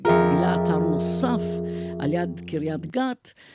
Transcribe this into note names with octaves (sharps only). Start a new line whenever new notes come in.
F2 F4 G#4 A#4 E5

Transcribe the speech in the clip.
גילה אתר נוסף על יד קריית גת,